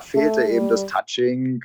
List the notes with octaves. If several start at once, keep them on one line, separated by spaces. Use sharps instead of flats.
A3
G3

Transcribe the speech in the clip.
fehlte eben das Touching